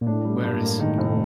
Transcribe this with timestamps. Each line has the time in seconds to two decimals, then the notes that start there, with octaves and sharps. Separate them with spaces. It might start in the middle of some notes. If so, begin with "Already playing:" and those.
0.01 A#2
0.07 A2 D4
0.25 G3
0.43 G2
0.62 A#3
0.80 D#3
0.98 F1